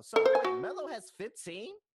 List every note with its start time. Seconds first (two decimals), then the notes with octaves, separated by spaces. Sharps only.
0.16 A4
0.26 C5
0.35 G#5
0.44 F#4